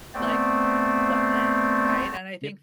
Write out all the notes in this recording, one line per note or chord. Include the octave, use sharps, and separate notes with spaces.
A3 B3 C4 C5 D5